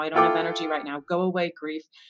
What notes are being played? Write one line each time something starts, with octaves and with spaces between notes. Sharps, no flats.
E4 F4 A4 G5 D6